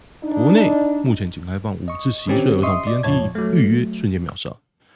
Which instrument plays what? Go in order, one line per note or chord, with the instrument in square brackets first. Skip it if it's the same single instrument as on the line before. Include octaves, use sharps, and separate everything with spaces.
[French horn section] D4 D#4
[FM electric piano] D#5 C#6
D3 D#3 C4 C#4 G4
D#5 E5 C6 C#6 D#6
D5
F2 A#2 C#5 A5 G#6
F#3 A3